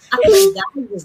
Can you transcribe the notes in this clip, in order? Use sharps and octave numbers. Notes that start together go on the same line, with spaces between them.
B4
D#5
A4
G4